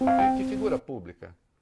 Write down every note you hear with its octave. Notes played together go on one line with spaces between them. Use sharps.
C4
F5
G5